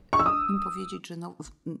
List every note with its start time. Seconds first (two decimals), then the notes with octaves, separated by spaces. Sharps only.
0.13 C#6
0.19 E6
0.26 D#6